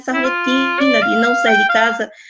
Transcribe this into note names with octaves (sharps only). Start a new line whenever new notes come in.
E4
F4
D5
F5
F5
G5
F5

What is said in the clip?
essa rotina de não sair de casa